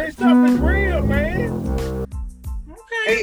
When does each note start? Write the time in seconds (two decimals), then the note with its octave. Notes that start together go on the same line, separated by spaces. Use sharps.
0.20 B3
0.57 C#2
0.98 G#1
1.31 F1
1.65 C2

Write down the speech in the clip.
you, this stuff is real, man. Okay.